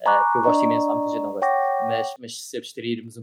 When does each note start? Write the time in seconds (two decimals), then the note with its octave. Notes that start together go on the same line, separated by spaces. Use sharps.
0.06 G#5 A#5 B5 C#6 D6 F#6
0.43 D4 D5 D#5 A#5 C#6
1.42 C#5 F#5 G5 C#6 D6 A#6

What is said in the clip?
que eu gosto imenso, há muita gente que não gosta, mas, mas se abstrairmos um